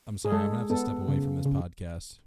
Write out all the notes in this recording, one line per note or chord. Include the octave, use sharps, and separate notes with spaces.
G#4
G#3 A4
B3 A4
C#3
C#3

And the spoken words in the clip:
I'm sorry, I'm gonna have to step away from this podcast